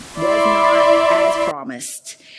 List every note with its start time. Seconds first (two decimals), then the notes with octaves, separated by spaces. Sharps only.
0.19 E4 D5 E5 B5 C6